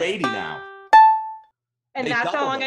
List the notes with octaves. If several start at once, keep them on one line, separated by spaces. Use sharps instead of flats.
G4
A5